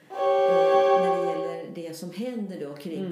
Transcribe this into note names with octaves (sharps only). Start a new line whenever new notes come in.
G4 C#5